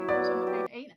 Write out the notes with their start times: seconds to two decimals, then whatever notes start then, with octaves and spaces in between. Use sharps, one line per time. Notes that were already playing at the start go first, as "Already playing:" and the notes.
Already playing: F#3 E4
0.08 B3 D5
0.47 G4